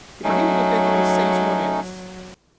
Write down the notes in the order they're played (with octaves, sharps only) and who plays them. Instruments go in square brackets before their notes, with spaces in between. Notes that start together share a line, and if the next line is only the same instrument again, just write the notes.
[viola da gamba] F#3 [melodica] A3 C#4 D#4